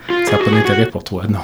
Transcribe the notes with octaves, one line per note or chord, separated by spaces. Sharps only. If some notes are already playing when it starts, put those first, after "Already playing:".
F4
G#4
F#4
G#4
F#4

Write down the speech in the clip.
ça n'a pas d'intérêt pour toi, non?